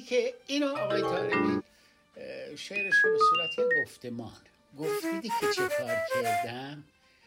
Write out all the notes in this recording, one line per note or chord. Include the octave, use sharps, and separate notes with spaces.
C3 D5 D#5 D#6 A#6
E4 G4 A4 A#4
B2 C5 G5 G#5 C#6
G#4
G2 G3 A3 D4 F4 F#4
B2 G#6
D#7
G#6
A4
D#6
F7
B4
A#6
G#4
E4
A#5
G#4
F#4
D5
E5
C5
F5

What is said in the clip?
که اینو آقای تارمی شعرش رو به صورت یه گفتمان. گفتیدی که چه کار کردم؟